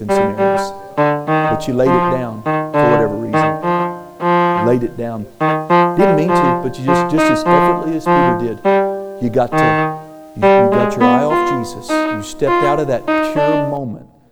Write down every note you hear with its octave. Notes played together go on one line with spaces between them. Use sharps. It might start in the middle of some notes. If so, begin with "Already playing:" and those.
G3
G3
D3
D#3
F3
D#3
D3
D#3
F3
F3
D#3
F3
G3
F3
F3
D#4
F3
F3
G3
D#3
G3
G#3
B3
F4
D#4
F4
D#4
D4